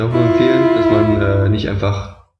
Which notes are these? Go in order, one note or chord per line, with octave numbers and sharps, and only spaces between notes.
E4 F4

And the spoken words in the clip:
auch nur empfehlen, dass man äh, nicht einfach